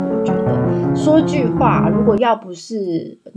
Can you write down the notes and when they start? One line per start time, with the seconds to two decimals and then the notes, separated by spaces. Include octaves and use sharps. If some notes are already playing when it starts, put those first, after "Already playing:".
Already playing: F#3 C#4
0.10 A3
0.28 F#3
0.46 B2
0.64 F3
0.83 C#3
1.01 C#3
1.20 F3
1.38 E3
1.56 D2
1.74 G#3
1.92 G#3